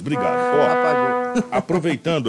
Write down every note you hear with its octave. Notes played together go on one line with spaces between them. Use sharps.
B3